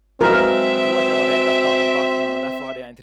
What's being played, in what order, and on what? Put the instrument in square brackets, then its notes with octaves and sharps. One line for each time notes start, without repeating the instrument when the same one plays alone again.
[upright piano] F#3 G#3 B4 [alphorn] C4 [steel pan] A#4 [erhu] E5